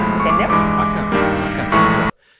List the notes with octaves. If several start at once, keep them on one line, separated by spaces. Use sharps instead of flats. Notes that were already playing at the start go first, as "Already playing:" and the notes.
Already playing: B1 A2 F3 G#3 B5
C#6
D6
G2 E3 G#3 D6
G2 D#3 G3 A#3
A#1 A2 E3 G#3 C#6